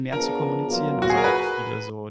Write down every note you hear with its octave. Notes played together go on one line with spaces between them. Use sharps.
F3 B3 D4 G#4 A#4
B2 F#3 A#3 F4
F#4
G#4
A#4
B4